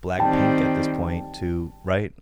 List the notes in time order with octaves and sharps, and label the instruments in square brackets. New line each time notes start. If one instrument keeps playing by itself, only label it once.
[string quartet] D#3 G3 C4 [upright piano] G5 A5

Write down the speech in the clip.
Blackpink at this point to right